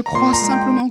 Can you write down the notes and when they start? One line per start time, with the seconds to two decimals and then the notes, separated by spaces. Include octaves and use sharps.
0.06 A#5
0.15 A#2 C6
0.33 A#5
0.42 G#3
0.51 G5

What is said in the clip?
crois simplement